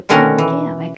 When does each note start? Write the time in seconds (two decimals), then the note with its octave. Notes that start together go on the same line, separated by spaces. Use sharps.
0.09 B2 D3 D#3 C#4 A#4 F#5
0.38 E3